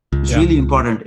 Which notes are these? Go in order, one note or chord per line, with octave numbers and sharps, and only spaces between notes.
C#2